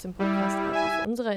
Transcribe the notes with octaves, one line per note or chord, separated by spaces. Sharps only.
G3 E4
E5 G#5